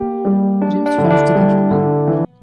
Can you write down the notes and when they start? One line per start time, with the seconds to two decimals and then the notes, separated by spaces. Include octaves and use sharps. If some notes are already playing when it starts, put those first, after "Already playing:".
Already playing: A#3 G4
0.25 G3
0.61 D4 G4
0.86 D4
0.98 D3
1.04 E4
1.10 D4
1.35 G3
1.71 D3
2.07 E3